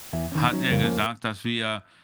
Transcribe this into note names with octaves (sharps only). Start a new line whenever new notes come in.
E2 E3 E5
D#3 C#4
F#3 C#4 D#4
F2 C#3 G3 A#4 F5
F3 A#3 C#4